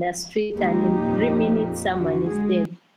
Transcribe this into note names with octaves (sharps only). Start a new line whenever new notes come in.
D#2 G#3 D#4 G4
F2 A#2
D3 F#4
G#3 G#4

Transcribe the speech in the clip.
the street, and in three minutes, someone is dead.